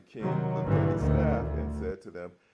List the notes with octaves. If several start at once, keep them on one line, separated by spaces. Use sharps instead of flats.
C3 D#3 F#3
A1 G2 A#2 D3 E3
A1 D2 D#3 A3
D2